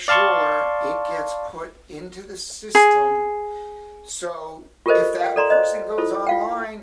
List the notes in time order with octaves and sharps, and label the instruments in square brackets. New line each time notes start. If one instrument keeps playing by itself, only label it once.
[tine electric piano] D5 F5 A5 C6 C#6
[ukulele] G#4
[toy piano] F4 G4 A4 A#4 C5 D#5
F5 G5
A4 D5 A#5 C6
C5 D#5
E4 F4 A4 C5
F4 F5 G5